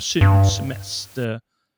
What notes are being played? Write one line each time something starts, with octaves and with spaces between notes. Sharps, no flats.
G2